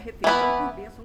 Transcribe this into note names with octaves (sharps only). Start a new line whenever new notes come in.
E3 B3 E4 B4